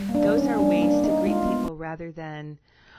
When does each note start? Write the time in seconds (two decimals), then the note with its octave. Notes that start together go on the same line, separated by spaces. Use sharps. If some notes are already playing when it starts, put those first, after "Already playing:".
Already playing: G3
0.09 A#3
0.15 D4
0.26 E3
0.37 C#4
0.43 E3
0.59 G3 D4
0.76 A#3
0.82 D4
0.94 E3
1.04 D#4
1.09 E3
1.26 G#3 F4
1.43 B3